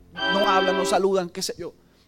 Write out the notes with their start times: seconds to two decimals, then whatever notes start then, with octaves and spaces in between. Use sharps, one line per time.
0.18 C#4 E4 G4 G6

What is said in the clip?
no hablan, no saludan, qué sé yo,